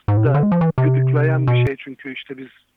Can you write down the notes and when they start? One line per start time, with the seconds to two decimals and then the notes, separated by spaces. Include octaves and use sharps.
0.08 G#2
0.17 A2
0.25 C3
0.34 D3
0.43 G#3
0.52 F3
0.61 E3
0.78 C3
1.47 B2